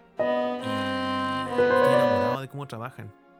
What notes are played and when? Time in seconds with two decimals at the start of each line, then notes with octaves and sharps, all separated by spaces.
0.19 B3 D#5
0.63 C4
1.49 B3
1.58 B4
1.70 C5
1.82 C#5
1.93 D5